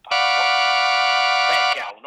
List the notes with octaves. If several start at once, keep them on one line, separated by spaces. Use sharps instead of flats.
D5 F5 F#5 B5 C#6 D6